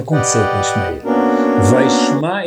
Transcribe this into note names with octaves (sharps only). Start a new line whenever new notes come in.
G4 B4 D5 D#5 F#5 G5
A#3 B3 C#4 D4 F#4 A#4